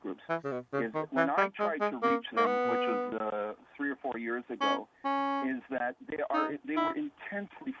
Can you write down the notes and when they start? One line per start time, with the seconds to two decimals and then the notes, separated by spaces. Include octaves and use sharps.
0.29 E3
0.44 C#3
0.52 B2
0.73 C#3
0.94 D#3
1.16 E3
1.37 G3
1.60 G#3
1.81 G#3
2.03 A#3
2.37 A#3
2.46 B3
4.61 C#4
5.04 C#4
6.34 D#4
6.76 E4